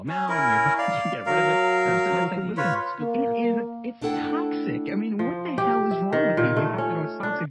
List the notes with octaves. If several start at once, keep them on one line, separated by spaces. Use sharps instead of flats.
C#4
C#4 E4 A#4
D5 F5
F#3 A#4 F5
F4 B4 C#5
A#3
A3 D4 E4 A4 F#5 G5
F3
G4
E5
D#3
A#2
A3
C#4
D4